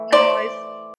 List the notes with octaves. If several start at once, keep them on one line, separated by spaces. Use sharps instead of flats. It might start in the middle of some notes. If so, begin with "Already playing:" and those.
Already playing: E3 A3
C5 D5